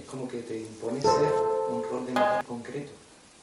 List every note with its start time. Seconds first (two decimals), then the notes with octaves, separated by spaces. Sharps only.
1.04 A4 C5
2.16 G#3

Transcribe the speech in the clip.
Es como que te impone ser un rol de mujer concreto,